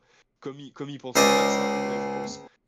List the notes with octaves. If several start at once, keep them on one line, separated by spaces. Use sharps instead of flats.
C#2 C#3 C5 D5 D#5 G#5